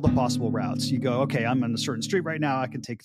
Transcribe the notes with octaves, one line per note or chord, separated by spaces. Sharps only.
A2 D3 B3 C4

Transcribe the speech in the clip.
the possible routes. You go okay i'm on a certain street right now. I can take